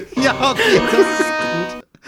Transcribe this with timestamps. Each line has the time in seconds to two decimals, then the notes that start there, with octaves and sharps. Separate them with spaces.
0.17 F#2 C3 D#3
0.73 E3 A#3 B3 D#4
1.39 B2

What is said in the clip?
Ja, okay, das ist gut.